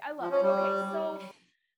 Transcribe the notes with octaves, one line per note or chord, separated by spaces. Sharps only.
F3
C#4
G3